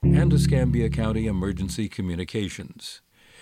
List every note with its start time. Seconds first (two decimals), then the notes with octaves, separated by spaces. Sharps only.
0.03 C#2 C#3 F3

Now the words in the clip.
and Escambia County Emergency Communications.